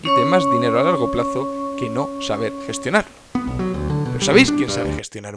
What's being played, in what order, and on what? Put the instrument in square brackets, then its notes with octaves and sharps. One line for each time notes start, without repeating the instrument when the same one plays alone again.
[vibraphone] C#4 C#5 C#6
[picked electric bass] B3
B1
F#3
D2
D3
B2
G3
B2
D4
G2
D2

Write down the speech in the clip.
quite más dinero a largo plazo que no saber gestionarlo. Pero ¿sabéis quién sabe gestionar